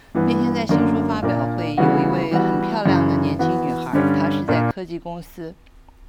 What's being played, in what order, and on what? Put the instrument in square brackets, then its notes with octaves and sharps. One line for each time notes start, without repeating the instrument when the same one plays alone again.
[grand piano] G2 E3 B3
F#2 D3 A#3 D4
A#2 A#3 D4
C#3 E3 G3 B3 F#4
E3 G3 B3 F#4
F#2 C#3 E3
E3 B3 F#4
G2 D3 G3 C#4
A#2 A#3 D4